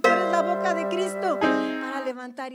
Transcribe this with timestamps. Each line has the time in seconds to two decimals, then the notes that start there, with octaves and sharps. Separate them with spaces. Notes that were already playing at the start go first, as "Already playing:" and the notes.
0.04 G3 A#4 C5 E5 F5
1.41 C4 D#4 G#4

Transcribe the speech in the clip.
tú eres la boca de Cristo para levantar